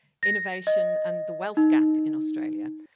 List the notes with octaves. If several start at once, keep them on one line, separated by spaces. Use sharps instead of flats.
A#6
D#5
D#4